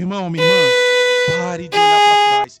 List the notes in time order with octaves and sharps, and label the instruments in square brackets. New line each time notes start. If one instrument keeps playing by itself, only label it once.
[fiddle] B4
G#4